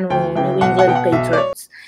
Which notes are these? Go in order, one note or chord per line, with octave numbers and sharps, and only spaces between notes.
D2 G5
C#3 E3 G5
B1 F#5
F#5
B2 G5
F#5
B1 E5
D5
C#5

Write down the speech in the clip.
No New England Patriots.